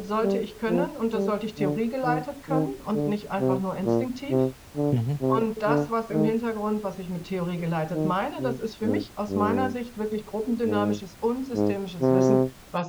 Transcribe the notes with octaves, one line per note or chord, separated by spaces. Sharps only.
G3
F3
G3
D3
D#3
D#3
D3
C3
A#2
C3
D3
C3
D3
D#3
D#3
C3
G#2
G2
G#2
G#2
C3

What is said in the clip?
sollte ich können und das sollte ich theoriegeleitet können und nicht einfach nur instinktiv. Mhm. Und das, was im Hintergrund, was ich mit Theorie geleitet meine, das ist für mich aus meiner Sicht wirklich gruppendynamisches und systemisches Wissen, was